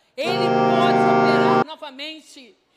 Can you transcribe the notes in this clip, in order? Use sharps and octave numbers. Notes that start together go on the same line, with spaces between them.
C3 D#3 F#3 A#3